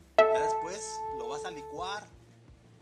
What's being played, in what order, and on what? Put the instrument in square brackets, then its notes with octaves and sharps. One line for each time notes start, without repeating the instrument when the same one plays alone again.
[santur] A4 [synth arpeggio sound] E5